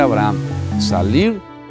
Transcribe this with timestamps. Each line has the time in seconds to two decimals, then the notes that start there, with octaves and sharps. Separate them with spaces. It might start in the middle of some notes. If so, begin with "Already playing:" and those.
Already playing: C#4 E4
0.12 C#3
0.32 C#3
0.51 F#2
0.71 G#3
0.91 F#2